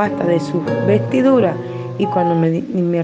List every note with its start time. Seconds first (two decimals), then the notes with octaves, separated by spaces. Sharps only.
0.05 D3 G3 C#4
0.65 A#2 B3 A#4 B4 C#5
1.08 F3
1.39 B2 F3
2.03 G#4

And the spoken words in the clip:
hasta de su vestidura y cuando me,